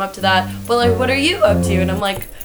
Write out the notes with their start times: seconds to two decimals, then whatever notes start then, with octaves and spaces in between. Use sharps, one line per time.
0.19 G2
0.83 F#2
1.47 F2